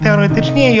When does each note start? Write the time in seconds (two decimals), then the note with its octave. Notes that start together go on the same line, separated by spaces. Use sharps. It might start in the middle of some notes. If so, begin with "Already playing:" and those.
Already playing: D#3
0.30 C3 D#4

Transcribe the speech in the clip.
teoretycznie i